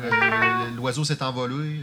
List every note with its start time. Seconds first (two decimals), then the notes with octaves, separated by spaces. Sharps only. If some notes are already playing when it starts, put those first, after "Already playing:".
0.11 A#4
0.22 G4
0.32 A3
0.42 F#4